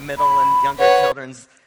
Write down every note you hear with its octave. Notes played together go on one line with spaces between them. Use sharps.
B5
B4 C#5 F#5